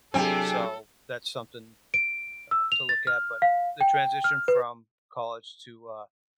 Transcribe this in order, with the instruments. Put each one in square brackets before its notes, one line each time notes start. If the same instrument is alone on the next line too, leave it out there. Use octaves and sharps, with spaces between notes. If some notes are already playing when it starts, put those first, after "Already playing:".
[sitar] C3 C4 [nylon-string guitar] F#3 D4 G#4 [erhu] A4 [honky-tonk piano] G5 G#5
[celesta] D7
E6
F7
A6
F6
F5
G5
F6
B4